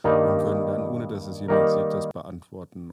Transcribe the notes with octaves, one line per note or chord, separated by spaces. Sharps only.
G2 D#3 G3 A#3 D#4
D#3 G3 A#3 D#4 A#4